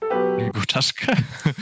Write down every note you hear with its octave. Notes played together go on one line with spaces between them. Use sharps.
A4
B2 F#3 B3 G4 B4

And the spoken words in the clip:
jego czaszkę.